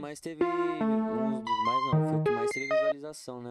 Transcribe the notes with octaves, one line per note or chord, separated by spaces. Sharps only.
F4
A3
B5
C6
D#3
G#4
C7
D#5